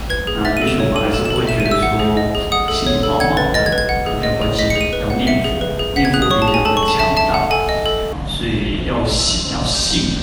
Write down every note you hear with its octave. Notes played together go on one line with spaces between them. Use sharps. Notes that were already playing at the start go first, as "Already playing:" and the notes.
B4 G#6
G#4
E5 A6
A4 D#7
E7
C#5
A4 D#7
A4 E7
A4 E7
F#7
E5 E7
D#7
E5
E6
F#5
G#4
D#5
G#4
F#5 D#6
A4
C#5
A4
F#5 G#6
B4 A6
D#5 A6
G#6
B4
G#6
F#5
G#4
D#5
G#4
D#5 B6
C#7
G#4
D#7
B4
F#5
E5 C#7
G#4
B4
G#4
F#5 B6
G#6
G#4 F#6
D#6
C#5 C#6
A5
G#4
G#5
A4 A5
C#6
A4
A5
E5 A5
E5 A5
F#5
A4 G#5
D#5
A4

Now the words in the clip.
那也许我们还是会觉得说心里毛毛的，啊，没有关系，要念佛。念佛力量很强大，啊，所以要信，要信。